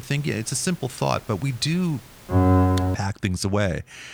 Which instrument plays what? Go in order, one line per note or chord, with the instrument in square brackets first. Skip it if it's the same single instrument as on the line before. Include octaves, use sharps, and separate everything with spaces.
[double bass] F#2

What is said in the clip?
think. Yeah, it's a simple thought, but we do pack things away.